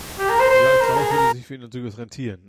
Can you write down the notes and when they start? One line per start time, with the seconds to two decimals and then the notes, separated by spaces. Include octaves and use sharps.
0.19 G4
0.29 A#4
0.39 C5
0.50 C5
0.81 A#4
0.96 G#4
1.11 A#4